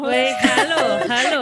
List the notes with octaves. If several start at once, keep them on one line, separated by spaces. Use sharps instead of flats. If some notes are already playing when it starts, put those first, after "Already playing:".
D#5 F#5
C5 E5